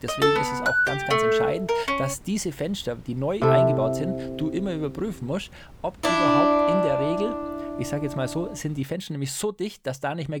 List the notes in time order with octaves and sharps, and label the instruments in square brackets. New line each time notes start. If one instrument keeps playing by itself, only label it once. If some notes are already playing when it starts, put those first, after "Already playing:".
[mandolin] D#5
A4
B3
F#6
G4
A3
A#4
C#4
[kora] C3 E4 A4
[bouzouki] D4 E4